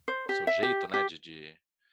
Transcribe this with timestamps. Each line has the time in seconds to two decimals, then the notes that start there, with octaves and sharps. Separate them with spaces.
0.08 C5
0.29 G4
0.47 E5
0.63 G4
0.94 G4